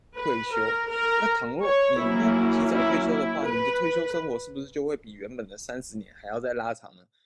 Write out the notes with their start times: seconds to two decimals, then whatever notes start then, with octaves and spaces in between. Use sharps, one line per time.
0.15 B4
0.53 A#4
0.89 A#4
1.64 C#5
2.00 F#3 A#3 C#4 E4
2.74 E4
3.11 E4
3.47 B4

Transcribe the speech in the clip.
退休。那倘若你能提早退休的话，你的退休生活是不是就会比原本的三十年还要再拉长呢？